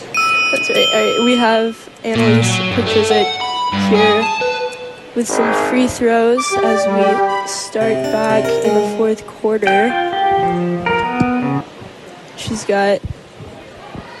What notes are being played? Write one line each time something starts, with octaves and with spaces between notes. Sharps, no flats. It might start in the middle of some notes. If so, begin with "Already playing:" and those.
E6 D#7
G7
A#2
F#3
G2
A3
F#5
B5
G2
G#4
A5
B4
G#1
D6
G4
D5
G3
G4
B5
C3
D4
C3
A#4
G#3
G5
F4
G4
F3
A#4
B3
C#3